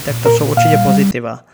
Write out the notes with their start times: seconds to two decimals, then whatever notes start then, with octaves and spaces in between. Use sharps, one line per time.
0.10 A#2
0.26 A#2 A#4
0.41 A#2
0.57 A#2 F5
0.73 G3
0.88 G3